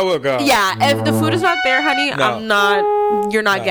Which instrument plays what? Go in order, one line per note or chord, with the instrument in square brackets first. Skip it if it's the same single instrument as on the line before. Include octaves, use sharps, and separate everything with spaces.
[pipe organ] A2
F#5
[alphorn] G#4